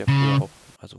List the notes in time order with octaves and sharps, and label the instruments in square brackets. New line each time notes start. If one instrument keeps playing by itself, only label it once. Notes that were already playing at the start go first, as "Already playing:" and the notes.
[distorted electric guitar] C#3